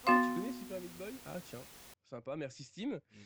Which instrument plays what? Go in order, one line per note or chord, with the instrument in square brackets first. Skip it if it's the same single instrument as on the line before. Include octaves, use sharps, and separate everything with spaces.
[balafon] B3 F#4 F5 [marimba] C6 A6